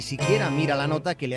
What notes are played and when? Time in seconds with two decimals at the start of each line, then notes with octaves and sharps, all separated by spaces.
0.19 C#2 D#4 C5